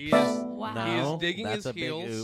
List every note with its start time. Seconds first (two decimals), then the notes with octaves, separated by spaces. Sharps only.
0.13 A3 B3 D5 E5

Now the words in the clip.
He is. Wow. No, He is digging that's his a big heels.